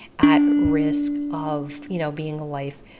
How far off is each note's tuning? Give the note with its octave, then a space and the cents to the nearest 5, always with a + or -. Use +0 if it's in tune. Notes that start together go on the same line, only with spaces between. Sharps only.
D4 -15